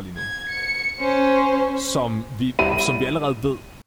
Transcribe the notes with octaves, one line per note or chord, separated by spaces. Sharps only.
G#6
C#7
C#4 C5
G3 E4 D#7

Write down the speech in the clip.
lige nu, som vi, som vi allerede ved,